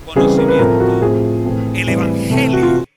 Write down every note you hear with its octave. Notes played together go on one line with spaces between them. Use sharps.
C#3 E3 G3 C4 G#4
A#4
B4
A2 F3 A3 C4 A#4
F#4
A2 F3 A3 C4 G#4
A2 E3 A3 C4
A2 E3 G3 C4
C3 E3 A3 C4
F#4
F4